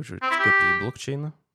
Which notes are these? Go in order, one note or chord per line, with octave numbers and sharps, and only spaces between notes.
C4
E4
G4